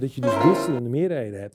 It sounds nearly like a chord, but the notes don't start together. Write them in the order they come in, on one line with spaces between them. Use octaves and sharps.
C#4 C5 E4 A#4 F4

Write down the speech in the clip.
Dat je dus wisselende meerderheden hebt.